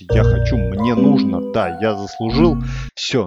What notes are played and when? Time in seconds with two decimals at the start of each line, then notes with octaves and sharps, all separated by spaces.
0.09 A#1 F2 A#2 A#4 D5 G6
0.77 D5 F5 B5 C6
0.97 G#3 C4 G4 B4
1.61 F5 F#5
2.30 G1 C3 A#3 C#6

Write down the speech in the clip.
я хочу, мне нужно, да, я заслужил, все.